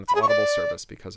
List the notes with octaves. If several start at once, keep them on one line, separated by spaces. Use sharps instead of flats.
B5
G#4
C#6
D5